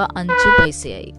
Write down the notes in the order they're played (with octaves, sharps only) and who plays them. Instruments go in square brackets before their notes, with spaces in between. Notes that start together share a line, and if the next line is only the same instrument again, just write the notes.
[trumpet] B4